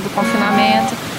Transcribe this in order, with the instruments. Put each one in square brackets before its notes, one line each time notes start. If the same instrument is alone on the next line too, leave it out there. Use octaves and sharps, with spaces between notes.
[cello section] F#3 A#3 B3 [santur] C#4 [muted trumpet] C#5
[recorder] G5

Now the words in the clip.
do confinamento.